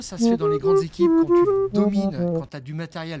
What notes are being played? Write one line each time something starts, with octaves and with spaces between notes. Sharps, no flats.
A#3
G#4
G4
F4
E4
F4
G#4
G4
G#3
G3
F3
E3